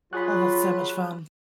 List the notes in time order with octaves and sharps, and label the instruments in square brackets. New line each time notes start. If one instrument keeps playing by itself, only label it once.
[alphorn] F#3 [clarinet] F4 [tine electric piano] F#4 G#4 C#5 [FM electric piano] B5 F#6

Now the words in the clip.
oh that's so much fun